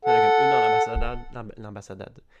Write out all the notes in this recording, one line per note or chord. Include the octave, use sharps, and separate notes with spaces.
A4 F#5